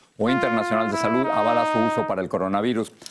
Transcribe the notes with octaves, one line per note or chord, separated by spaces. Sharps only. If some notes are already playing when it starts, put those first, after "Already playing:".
F4
F4
E4
D#4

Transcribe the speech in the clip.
o internacional de salud avala su uso para el coronavirus.